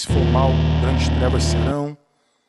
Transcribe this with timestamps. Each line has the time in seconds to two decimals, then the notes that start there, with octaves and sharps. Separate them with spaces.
0.09 D#2 A#2 D#3 F3